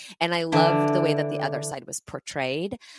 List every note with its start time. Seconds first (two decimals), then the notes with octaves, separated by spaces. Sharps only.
0.52 D3 E3 D4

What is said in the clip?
and i loved the way that the other side was portrayed